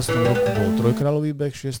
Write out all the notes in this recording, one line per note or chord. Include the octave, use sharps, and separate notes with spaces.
E3
G3
B3
G3
A3